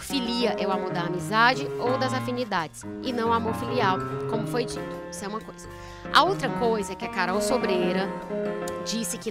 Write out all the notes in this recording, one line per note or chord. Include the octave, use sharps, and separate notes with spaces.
F#3
F#3
G#3
G#3
F#3
D#3
C#3
A#2
G#2
G#2
F#2
A#2
C#3
C3
C#3
D#3
C#3
F3
F3
D#3
F#3
A#3
G#3
A#3
F#3
G#3
F#3
F3
G#3
F3
F3